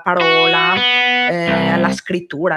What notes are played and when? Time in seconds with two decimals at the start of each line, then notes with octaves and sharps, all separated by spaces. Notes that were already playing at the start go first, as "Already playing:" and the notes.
0.21 F#4
0.77 B3
1.48 C2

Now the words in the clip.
parola, eh, alla scrittura,